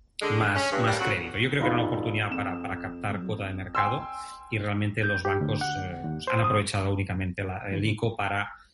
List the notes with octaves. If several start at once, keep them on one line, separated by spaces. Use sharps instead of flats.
D3 G#3
C#4
G2
G3 A#3 D4
F2 F#3 F#4
E1 D#4 F4 B5
F2 E7
G5 G#5 C6 E6
G6
G4
D2
F#5
D#2
C5
D#6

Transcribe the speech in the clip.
más, más crédito. Yo creo que era una oportunidad para, para captar cuota de mercado y realmente los bancos eh, pues han aprovechado únicamente la, el ICO para